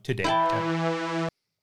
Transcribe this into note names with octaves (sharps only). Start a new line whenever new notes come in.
E3 E4 G5 A5